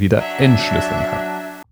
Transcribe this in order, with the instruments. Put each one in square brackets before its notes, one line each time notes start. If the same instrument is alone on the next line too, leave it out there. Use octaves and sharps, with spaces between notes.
[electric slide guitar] F#3 [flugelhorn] D4 [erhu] E5